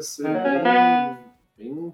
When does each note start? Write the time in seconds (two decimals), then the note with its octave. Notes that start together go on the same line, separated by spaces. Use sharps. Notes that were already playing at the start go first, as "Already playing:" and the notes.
0.24 D#3
0.34 F#3
0.44 C#4
0.55 F3
0.65 B3